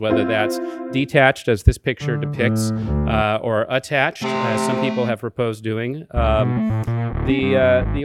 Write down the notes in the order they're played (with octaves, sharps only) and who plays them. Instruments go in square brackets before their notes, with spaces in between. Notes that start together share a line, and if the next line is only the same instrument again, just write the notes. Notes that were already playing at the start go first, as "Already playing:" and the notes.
[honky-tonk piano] C4 E4 F4
[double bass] D3
A2
D2
[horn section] C3 [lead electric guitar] A3 C6
[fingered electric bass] C#2
B2
A3
A2
A#2
D1
C#4
G2
F#2
G#1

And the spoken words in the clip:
whether that's detached, as this picture depicts, uh, or attached, as some people have proposed doing. Um, the uh, the